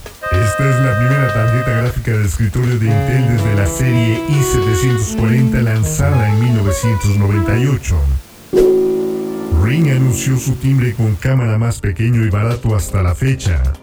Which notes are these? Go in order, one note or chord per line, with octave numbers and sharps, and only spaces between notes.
C5 D#5
C#3
E3
E4
F#4
A3
D#3
F#2
G#5
A4
A3
C#5
B4
D7
G2
E4
B2
A1 F#4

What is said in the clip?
Esta es la primera tarjeta gráfica de escritorio de Intel desde la serie i740 lanzada en 1998. Ring anunció su timbre con cámara más pequeño y barato hasta la fecha.